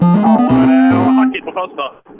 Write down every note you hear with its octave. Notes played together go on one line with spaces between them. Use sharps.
F3
G#3
A3
B3
C2 B2 C4
A2